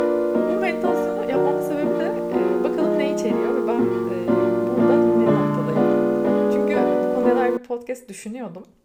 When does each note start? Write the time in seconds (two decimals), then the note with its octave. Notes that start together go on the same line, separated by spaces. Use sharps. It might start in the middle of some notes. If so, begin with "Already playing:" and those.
Already playing: A#3 D4 F4 B4
0.34 F#3 A#3 D#4 A#4
0.83 F#3 A#3 D4 F#4 A#4
1.33 D#3 F#3 D4 F#4 A#4
1.82 F3 A#3 D4
2.31 F#3 B3 F4 G#4
2.80 F3 G#3 D#4 G#4
3.30 A#3 F4 G#4
3.78 A#2 F#3 A#3
4.28 A#2 F#3 D4 F4
4.77 A#2 F3 A#3 D4 F4
5.26 D3 G#3 D4 G#4
5.75 G#3 B3 D4 F4
6.24 G#3 B3 D4 G#4
6.73 F#3 B3 D4 F#4 B4
7.23 A#3 F4 B4